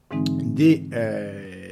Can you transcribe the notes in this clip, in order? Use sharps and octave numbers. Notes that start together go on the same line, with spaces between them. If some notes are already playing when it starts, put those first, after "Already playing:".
G#2 D3 E3 G#3 C4 D#4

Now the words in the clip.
des